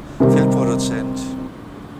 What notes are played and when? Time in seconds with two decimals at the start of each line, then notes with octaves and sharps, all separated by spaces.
0.20 C3 D#3 G3 C4